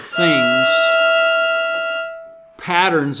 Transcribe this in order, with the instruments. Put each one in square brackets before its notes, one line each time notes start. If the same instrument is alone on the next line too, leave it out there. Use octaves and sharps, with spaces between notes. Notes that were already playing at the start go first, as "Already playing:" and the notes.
[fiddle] E5 F6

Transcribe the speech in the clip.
things, patterns